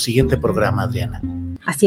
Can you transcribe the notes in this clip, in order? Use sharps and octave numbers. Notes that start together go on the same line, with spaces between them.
D#2 C#3 A#3 D4
A1 D#3 F#3
F2 G#2 B2
E1
F2 C4